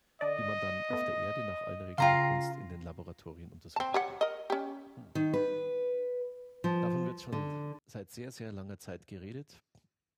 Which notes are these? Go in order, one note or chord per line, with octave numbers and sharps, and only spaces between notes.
D3 D5 D#5
A3 B3
C#3 F4 F5 G5 A#5 C6
C4 A5
G4 C#5 F#5
A#4 D#5
C#4 G4
D#3
B4
F3
D3